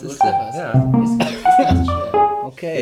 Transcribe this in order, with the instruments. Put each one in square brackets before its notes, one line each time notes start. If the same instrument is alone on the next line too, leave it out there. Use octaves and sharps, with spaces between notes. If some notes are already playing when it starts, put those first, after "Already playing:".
[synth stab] G5
C3
A#3
F#5
F2
D5
G#4